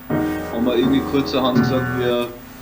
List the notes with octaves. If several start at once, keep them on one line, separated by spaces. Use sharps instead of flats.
E2 D#3 F#3 D#4
E2 D#3 F#3
E2 B2 F#3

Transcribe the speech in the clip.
haben wir irgendwie kurzerhand gesagt, wir,